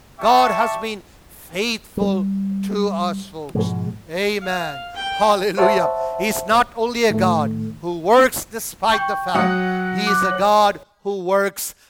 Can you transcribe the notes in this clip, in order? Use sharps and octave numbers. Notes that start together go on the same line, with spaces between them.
G4 D5 E5 G5 A5 C#6
G3
G#2 B2 F3 G#3
F5
G5
C5 C#5 E5 F#5 A5
A2 D#3 A3
G5 C#6 G6
F#3 F#5 D#6
D6 F#6
C#5